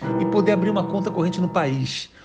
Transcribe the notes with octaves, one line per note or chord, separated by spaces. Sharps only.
E1 D#3 E3 G3 F#6